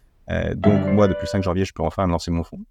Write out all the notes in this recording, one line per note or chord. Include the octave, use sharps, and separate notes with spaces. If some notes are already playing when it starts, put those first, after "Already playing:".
F#2 D3 G3 B3 E5
D5
C5
B4 D5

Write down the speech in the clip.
Euh, donc moi, depuis le 5 janvier, je peux enfin lancer mon fonds.